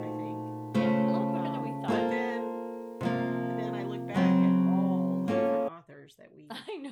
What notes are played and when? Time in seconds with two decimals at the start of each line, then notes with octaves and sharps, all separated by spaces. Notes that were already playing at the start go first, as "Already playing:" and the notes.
Already playing: A#2 A3 D#4 F#4 C5
0.74 C#3 A3 C#4 F4 C5
1.88 A#3 F4 A4 C5
3.01 C3 F3 A#3
4.15 C#3 F#3 C4
5.28 A#3 C#4 F4 A4 C#5